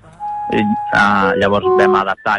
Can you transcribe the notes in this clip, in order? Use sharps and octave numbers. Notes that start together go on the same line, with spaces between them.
G#5
B4
F#4 C6